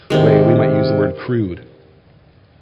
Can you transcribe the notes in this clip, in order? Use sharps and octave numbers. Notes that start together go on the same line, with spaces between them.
C3 D#3 G#3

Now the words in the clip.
way. We might use the word crude.